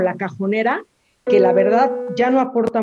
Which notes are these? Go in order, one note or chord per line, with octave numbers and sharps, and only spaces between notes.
B3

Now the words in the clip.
la cajonera, que la verdad ya no aporta